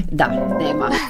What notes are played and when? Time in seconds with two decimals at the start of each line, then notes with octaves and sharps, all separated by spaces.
0.23 A#2 G3 C4 E5
0.37 C5
0.51 C5
0.65 C5
0.79 F#3 B3 G#4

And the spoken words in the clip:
Da, nema.